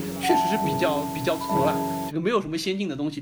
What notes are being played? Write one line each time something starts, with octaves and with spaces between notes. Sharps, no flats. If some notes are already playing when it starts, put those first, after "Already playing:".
Already playing: F#2 C#3 E3
F#5
E5 A5
F#2 C#3 E3
B5
F#2 C#3 E3 E5 A5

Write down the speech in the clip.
确实是比较比较挫了，这个没有什么先进的东西。